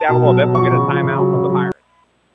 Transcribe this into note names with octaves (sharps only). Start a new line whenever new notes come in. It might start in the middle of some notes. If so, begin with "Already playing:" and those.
Already playing: A5
B2
F#3
B2
F3 C#6
C#3
F3
C#3
F#3
C#3
F#3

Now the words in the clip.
down a little bit. We'll get a timeout from the Pirates.